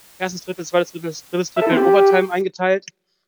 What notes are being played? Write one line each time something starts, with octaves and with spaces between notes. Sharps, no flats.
E5
A4
E4
C4
G4